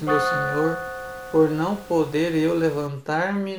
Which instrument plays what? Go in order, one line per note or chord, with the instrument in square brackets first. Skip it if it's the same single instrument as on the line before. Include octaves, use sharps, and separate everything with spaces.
[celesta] C5 F#5 C#6 D#6 F#6 A6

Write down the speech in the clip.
meu senhor, por não poder eu levantar-me